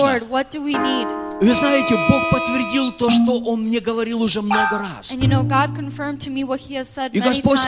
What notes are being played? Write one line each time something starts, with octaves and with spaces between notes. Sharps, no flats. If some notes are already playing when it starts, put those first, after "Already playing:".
G#3 D#4 F4
E4 D#6
A#3
G5 A5 D6 D#6 F6 G6
A#2 D4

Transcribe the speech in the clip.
Lord, what do we need? Вы знаете, Бог подтвердил то, что Он мне говорил уже много раз. And you know, God confirmed to me what He has said И many Господь times.